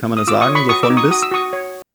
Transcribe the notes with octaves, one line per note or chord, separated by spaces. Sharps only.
D#6
F4 D6 E6
C#6 D#6
C#5
B5 C#6
F#4 C#6 D#6
D6 E6
D#4
C#6 D#6
F#4 D#6
E6
F#4 C#6 D#6
C#5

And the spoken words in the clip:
Kann man das sagen, so von bis?